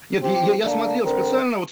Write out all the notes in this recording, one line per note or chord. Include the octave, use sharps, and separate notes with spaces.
F3 C4 G4
D3 A#3 D4
D3 G3 C4 A#4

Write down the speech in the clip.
Нет, нет я, я смотрел специально, вот